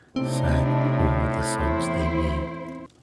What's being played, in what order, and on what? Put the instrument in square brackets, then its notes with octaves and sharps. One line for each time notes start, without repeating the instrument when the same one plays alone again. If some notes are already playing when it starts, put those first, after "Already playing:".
[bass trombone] A2 [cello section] C3 D4 D#4 [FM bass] C4
[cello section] E2 E4 C5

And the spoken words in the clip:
sang all the songs they knew.